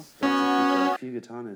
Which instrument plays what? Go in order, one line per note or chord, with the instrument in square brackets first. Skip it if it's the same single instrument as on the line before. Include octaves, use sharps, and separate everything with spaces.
[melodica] B3 F#4 [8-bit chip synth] C#4